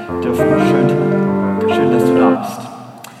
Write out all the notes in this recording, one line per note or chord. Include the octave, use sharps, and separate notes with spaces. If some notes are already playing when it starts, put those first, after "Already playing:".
Already playing: F4
F2
F2
D3 D#4 G4
G3 D#4
F4
D3
D3
G3
G3
G2
G2
A3
A3 F4
A3
C4
C4